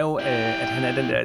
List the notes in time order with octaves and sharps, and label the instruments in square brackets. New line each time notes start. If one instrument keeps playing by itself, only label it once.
[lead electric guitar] E4 G4 [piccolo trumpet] G5